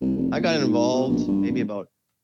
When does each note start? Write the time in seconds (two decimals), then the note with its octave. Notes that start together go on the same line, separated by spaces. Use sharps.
0.01 C2
0.17 F1
0.36 A#2
0.59 G#2
0.93 B2
1.09 A#1
1.28 G2
1.48 D1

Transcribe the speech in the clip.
I got involved maybe about